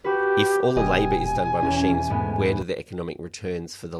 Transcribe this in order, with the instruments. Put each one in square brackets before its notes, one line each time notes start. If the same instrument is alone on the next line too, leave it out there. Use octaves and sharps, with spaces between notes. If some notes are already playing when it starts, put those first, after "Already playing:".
[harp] F#4 B4 [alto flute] G4
[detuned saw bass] D#1 [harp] B2 G4 D#5 [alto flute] G#5
[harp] E2 [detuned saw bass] C#4
[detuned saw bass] G#2 [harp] G#3 A3 B3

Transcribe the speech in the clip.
If all the labour is done by machines, where do the economic returns for the